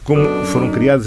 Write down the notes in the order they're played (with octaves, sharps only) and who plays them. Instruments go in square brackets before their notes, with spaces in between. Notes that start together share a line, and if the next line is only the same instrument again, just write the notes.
[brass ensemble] F#2 [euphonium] B2 [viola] D4 [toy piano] A4
[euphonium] D#4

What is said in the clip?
como foram criados,